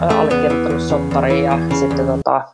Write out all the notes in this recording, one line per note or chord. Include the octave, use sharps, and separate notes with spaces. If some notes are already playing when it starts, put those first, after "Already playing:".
Already playing: E2
C#3 A3
E2 B3
E3
E2
C#3
E2
E3
E2
C#3
E2